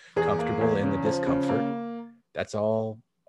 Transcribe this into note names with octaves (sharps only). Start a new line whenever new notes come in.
E2 G#4
A#3
E2
C#3
F3
C#3
A#3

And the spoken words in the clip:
comfortable in the discomfort. That's all